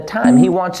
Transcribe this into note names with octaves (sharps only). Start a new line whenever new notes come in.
B3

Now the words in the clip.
time. He wants